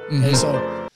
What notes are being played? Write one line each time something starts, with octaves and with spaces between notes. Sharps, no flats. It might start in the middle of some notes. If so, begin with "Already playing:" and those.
Already playing: G#2 D#3 A4 B4
F2 C#3 E3 A3 A#4 C5
C5 D5